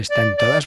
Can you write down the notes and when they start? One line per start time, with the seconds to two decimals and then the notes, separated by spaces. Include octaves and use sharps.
0.11 D5
0.38 D5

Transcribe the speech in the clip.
está en todas